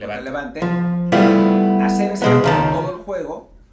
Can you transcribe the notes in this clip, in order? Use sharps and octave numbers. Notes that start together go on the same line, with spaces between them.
F3
G3 A3 B3 E4 F4
B2 G#3 B3
C#2 D#3 A5